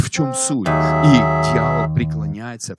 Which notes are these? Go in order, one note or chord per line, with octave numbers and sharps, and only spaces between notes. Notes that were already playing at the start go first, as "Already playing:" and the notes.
C4
D#2 F#3 G#4 E5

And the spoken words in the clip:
в чем суть. И дьявол преклоняется